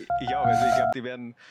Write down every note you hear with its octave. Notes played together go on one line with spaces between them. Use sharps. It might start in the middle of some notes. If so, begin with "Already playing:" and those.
C2 F5
F#5
A#2 F5
F5
E5